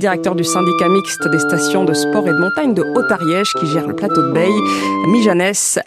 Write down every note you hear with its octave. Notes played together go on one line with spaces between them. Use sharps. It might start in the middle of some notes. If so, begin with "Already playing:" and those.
E3
D6
G6
D3 F6
G6
F6
C3
D3 G6
E6
C3 F6
E6
C3
D3
E3
D3
E3 E6
A2 B5
C6
G2 D6
G2 C6
A2